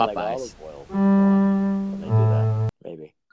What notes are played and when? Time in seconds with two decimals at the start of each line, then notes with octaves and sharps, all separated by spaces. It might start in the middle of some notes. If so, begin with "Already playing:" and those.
0.92 G3
2.06 A2